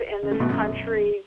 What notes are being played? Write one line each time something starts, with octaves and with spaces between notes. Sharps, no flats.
C#3
A3
B2
F#2